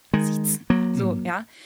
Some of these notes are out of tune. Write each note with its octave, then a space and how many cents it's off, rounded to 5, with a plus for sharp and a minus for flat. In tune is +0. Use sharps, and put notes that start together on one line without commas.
D#3 -5 G#3 +0
F#3 -10 A#3 +20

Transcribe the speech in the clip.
sitzen. So, mhm. ja.